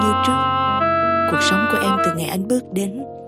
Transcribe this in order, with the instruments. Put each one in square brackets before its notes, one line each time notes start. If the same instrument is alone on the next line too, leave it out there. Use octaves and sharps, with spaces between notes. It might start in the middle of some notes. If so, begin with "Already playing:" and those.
Already playing: [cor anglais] C4
E4
D4
C4
E4